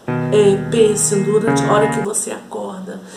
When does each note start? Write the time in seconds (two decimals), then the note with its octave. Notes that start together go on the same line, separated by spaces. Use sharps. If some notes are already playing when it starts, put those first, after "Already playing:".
0.08 B2 D#3
0.43 D#2
0.78 D#3
1.12 A#3
1.47 D#2 C#3
1.82 A#3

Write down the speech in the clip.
é, pense durante a hora que você acorda,